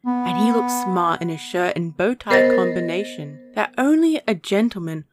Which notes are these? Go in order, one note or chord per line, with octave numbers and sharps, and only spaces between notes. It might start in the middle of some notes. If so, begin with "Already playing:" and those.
B3
B3 A#4 C5 D#5 A6 A#6